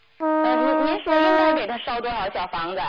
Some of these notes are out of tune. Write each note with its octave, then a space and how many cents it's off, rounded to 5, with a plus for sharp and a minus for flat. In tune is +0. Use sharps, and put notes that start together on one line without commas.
D#4 +5
D#4 +15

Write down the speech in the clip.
呃，您您说应该给他烧多少小房子？